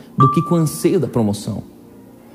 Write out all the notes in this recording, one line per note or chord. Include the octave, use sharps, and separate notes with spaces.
D6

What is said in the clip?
do que com anseio da promoção.